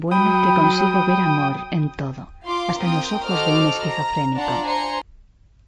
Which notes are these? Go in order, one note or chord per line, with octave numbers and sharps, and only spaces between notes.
F#3 G5 B5 D#6
F4 F5 C6 D6
C4 A#4 G5 D#6
F#4 A4 C5 D#5 D6 F6
A#5
D4 F4 D5 F#5 A5 A#5
C5 G#5 A#5 C6 C#7